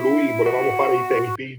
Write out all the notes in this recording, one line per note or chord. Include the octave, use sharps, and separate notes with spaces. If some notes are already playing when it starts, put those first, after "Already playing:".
Already playing: E4
F#4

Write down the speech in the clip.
lui, volevamo fare i tempi,